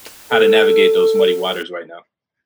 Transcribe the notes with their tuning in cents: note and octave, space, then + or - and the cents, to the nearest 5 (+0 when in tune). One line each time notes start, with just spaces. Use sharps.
A4 +15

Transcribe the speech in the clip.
how to navigate those muddy waters right now?